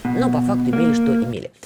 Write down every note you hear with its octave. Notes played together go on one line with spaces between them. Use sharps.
B2
A#3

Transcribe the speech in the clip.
но по факту имели, что имели.